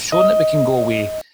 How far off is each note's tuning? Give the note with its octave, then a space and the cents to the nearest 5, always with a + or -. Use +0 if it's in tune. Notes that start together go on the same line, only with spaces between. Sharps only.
D#5 +15